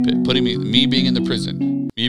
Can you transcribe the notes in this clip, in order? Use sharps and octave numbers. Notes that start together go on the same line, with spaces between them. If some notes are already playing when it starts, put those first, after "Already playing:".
Already playing: C#3 B3 F#4
F#3
F#4
C#3
B3
F#3
E4
C#3
C#4